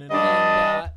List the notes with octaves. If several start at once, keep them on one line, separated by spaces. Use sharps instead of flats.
G2 D4 D#5